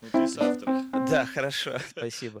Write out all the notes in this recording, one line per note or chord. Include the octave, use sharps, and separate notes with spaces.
C4 E4
B3 D4
C4
C4